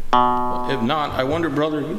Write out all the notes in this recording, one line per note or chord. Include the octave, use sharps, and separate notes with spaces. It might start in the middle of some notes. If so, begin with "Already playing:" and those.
B2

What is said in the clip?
If not, I wonder, brother,